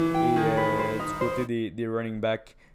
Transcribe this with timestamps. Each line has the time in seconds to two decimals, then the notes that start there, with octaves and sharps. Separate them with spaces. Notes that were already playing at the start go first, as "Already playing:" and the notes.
Already playing: E3
0.14 G5
0.36 D#3 G#4
0.57 B4
0.79 C5
0.99 D#4
1.21 C5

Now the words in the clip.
Et du côté des, des running backs,